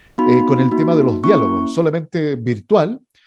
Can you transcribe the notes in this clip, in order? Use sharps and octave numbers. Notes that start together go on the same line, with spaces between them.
B3 D#4 F#4 B5
A#3 D#4 F#4
A#3 C#4 E4 C#6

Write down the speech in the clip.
eh, con el tema de los diálogos, solamente virtual